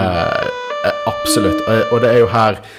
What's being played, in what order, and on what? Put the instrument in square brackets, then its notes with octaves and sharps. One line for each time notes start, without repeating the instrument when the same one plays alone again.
[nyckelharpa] D5
B4
D5
[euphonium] D#4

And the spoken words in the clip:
eh, absolutt. Og det er jo her